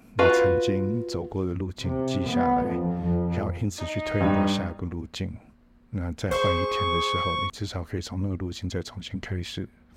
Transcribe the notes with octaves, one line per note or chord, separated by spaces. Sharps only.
F4 F#4 B4 F5
C3
B3
F2
F2
D#4
G2
G#4 C5 C#6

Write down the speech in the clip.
你曾经走过的路径记下来，然后因此去推演到下一个路径。那再换一天的时候，你至少可以从那个路径再重新开始，